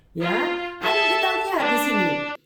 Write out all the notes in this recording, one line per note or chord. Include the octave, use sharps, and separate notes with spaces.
F4
A4 E5 A5
D4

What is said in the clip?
Ya, ayo kita lihat di sini.